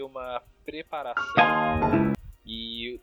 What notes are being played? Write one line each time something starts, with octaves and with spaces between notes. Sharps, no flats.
C#6 F6
D#2 D#5 F5 G#5 A5 C6
F#1 A5
C#2 E4